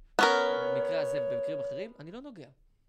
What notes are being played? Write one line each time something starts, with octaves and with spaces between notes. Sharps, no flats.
B3 C#4 A#4 C#5